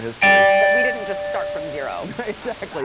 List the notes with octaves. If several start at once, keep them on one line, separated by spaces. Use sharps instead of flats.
D5 G5